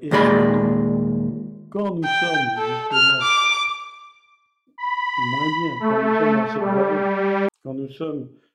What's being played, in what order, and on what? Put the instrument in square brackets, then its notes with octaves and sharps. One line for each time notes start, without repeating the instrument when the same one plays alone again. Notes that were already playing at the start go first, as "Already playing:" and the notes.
[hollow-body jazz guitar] D#2 A#2 G#3 D5 B5
[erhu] G5
A4
F6
D6
[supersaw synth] B5
A3
G3